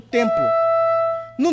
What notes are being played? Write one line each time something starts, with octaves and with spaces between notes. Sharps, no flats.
E5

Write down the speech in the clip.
templo. No